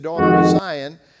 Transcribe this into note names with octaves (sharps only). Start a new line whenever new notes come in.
F2 D#3 G#3 F#4